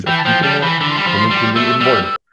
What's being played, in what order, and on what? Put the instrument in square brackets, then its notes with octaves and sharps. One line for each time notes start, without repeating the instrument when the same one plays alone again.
[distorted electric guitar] E3 [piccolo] G5
[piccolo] A5
[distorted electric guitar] F3 [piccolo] G5
[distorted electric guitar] G3 [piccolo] A5
[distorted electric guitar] E3 [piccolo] B5
[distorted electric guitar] D3 [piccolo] B5
[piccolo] C6
[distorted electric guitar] G3 [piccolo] B5
[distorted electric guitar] F3
[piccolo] B5
C6
[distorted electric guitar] G3
[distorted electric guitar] A3 [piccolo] E6
[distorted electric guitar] G3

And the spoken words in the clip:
sich auf die Dinge, die Kunden und Kundinnen eben wollen.